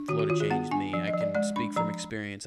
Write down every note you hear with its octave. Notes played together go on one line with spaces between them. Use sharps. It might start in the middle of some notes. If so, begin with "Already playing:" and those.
Already playing: D4
D#3 F#4
F#4
D#3 F4
G#4
B3 F#5
D4 G#5
F3
D#5
F3
D5
G#3 D5
D4 B5
F3 A#5